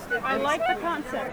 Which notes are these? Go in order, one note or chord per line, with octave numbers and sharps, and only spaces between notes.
F#6
D6
E6
D6
E5
F#5